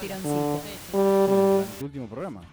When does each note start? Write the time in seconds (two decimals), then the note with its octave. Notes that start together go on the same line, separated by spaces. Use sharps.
0.24 D3
0.94 G3
1.28 G3